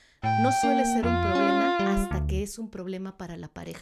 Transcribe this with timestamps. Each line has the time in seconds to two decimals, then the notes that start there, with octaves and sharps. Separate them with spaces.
0.24 A2 G5
0.63 A#3
1.03 F2 F4
1.35 C#4
1.79 G3
2.11 D2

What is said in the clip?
no suele ser un problema hasta que es un problema para la pareja.